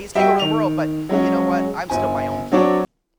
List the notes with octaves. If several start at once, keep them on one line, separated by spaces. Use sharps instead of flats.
G3 F#4 D#5 E5 G5
D#3 F7
F#3 G#3 C#4 F#4
G1 G#5
F#3 C4 D4 F#4 C#5 D5